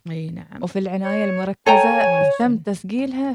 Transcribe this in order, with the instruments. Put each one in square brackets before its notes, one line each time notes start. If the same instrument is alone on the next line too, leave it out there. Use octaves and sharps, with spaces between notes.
[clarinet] C#5
[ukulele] A4 G5 A#5 [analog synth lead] C#5 [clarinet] G#5